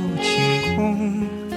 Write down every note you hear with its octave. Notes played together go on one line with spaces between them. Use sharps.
G#4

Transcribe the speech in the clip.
晴空，